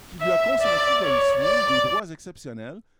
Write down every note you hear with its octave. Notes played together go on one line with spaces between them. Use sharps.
E5
D5
C#5
D5